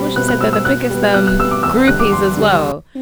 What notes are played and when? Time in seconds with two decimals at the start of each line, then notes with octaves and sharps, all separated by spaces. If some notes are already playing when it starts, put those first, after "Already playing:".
Already playing: B2 G3 C4 B5
0.16 B2 F#6
0.28 F#6
0.41 G3 C4 E6
0.53 E6
0.65 B2 F#6
0.90 G3 B3
1.14 B2 F#6
1.27 F#6
1.39 G3 B3 E6
1.51 D6
1.63 E2 E6
1.87 D3 G3 D4 F#6
2.00 D6
2.12 E2 C6
2.37 D3 G3 D4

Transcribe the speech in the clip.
What she said, they're the biggest um groupies as well.